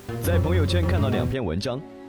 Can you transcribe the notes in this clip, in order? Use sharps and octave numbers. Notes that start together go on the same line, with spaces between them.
A#2
F#2
F2
F2
F#2
F2
F2
G#2
B2